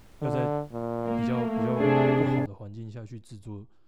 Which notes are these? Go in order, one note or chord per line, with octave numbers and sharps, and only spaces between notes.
D3
A#2
A#3
A3
C3 D4 G#4